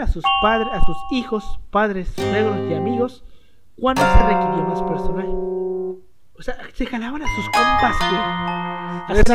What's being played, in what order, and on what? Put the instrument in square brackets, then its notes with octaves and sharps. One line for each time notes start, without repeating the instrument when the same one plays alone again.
[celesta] G5 C#6 F7 G7
[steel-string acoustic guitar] G#2 C4 G4
[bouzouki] F#3 G3 C5 F5
[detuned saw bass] G#2 [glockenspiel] B5 C7
[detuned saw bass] A1 [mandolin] D#5 F#5 G#5 [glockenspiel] D6 C7
[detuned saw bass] G#2 [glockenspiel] C6 D#6 A#6
[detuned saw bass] F3 [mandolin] F4 [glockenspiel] A#5 F#6 G7
[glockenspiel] A5